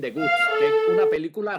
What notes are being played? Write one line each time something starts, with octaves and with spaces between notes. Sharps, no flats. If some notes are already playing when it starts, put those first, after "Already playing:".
F5
A4